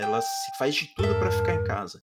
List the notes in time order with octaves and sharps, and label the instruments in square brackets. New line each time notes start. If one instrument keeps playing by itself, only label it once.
[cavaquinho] G5
[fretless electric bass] F2 G#2 D4 [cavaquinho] A4 E5 [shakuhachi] A#4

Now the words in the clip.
Ela se faz faz de tudo para ficar em casa.